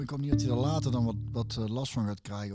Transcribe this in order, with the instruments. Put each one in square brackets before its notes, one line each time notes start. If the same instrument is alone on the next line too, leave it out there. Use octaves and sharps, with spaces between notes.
[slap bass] D2 A2 D4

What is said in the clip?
Ik hoop niet dat hij er later dan wat, wat eh, last van gaat krijgen.